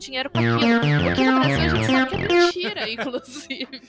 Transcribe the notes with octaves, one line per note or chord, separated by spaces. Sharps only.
A#2
A#3
D3
F2
C4
C#3
D#2
A2
C4
F1
F4